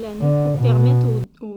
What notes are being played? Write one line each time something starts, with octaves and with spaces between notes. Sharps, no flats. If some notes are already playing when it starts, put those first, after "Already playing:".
D3
B2